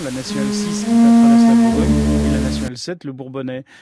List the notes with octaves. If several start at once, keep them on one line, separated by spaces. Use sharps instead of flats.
G#3
A#3
D2